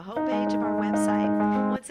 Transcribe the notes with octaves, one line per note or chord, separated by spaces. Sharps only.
D#4
G#3
D#4
G#3
G#3
D#4
G#3
D#4
G#3
C4